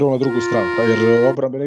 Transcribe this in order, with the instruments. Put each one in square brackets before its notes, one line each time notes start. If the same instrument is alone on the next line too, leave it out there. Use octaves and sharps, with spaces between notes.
[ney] F4 [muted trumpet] A#4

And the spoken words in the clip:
roll na drugu stranu taj jer odbrambeni